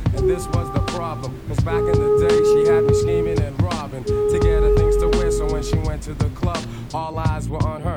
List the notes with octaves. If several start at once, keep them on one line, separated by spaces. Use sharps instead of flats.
G4
F#4
G4
G#4
G#4